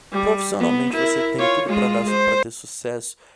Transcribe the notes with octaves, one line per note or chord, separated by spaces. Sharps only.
G3
B3
E4 A#4
F4 C#5
G#3 F4
C5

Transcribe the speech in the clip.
Profissionalmente você tem tudo para dar para ter sucesso,